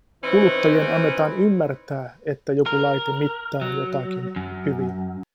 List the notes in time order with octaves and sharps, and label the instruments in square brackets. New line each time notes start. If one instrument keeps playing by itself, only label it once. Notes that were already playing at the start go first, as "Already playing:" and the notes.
[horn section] E3 C4 C#4 D#4 B4
[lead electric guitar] A#4
F#3
F#2